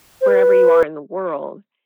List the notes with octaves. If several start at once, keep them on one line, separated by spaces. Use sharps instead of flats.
C5
B4